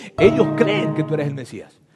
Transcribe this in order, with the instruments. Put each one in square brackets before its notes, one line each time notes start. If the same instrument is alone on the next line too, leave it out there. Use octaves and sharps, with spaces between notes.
[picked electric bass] A#2 D3 [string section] D#3 G#3 [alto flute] D#4 [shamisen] E5